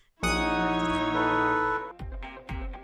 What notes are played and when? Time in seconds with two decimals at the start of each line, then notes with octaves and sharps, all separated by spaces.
0.23 A#1 D#4 E4 C#5 F#5 D#6
1.14 A4 B4